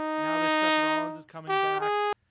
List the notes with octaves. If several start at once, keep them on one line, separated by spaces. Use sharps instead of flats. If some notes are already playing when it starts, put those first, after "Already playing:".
Already playing: D#4
G4
G#4